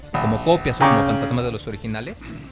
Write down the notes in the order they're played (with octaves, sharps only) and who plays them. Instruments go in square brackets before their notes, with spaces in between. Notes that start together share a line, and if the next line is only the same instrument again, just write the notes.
[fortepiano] A#1
C#3 G5 A#5 C#6 D6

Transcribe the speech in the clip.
como copias o como fantasmas de los originales.